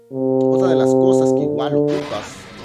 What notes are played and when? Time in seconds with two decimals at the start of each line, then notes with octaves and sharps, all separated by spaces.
0.12 C3
1.39 D3
1.70 D3